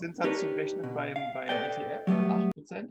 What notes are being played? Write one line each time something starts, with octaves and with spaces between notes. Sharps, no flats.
D4 D#4 G4 A#4 B4 C#5
B2
F5
A4 B4 C5 D5 D#5 G5
F#3 G3 A3 B3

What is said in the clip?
Zins hast du gerechnet beim, beim ETF? Mit 8%?